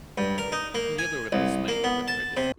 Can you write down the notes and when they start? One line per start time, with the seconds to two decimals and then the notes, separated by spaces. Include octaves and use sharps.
0.18 G2
0.38 A#4
0.52 D#4
0.75 A#3
0.98 G#5
1.32 C2
1.68 A#3
1.84 B3
2.08 A5
2.37 C3